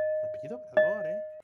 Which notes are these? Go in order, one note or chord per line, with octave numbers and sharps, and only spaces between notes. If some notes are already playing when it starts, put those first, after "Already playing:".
Already playing: D#5
D#5